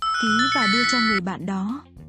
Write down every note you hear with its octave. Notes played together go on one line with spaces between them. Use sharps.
E6
F#6
F#6
A6
C#7
B6
A6
B6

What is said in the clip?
ký và đưa cho người bạn đó.